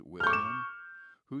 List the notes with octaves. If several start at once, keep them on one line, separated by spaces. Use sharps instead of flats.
C#6 D6 F6 G6 E7